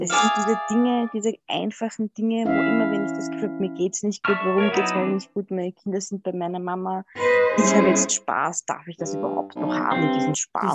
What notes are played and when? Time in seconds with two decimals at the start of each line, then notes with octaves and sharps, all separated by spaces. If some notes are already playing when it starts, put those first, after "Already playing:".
0.10 G#4 D5 E5 F5
2.44 E3 C#4 E4 E5 F5
4.25 D5 E5 A5 C#6 F6
4.58 A#4 C#5 E5
4.71 F#3 B3 D#4 E4
4.95 E3 C4 D4
7.16 B4 C5 D#5
7.53 G3 C4 C#4 E4 G#4 C5
8.99 G2
9.55 B1
9.92 G2 C4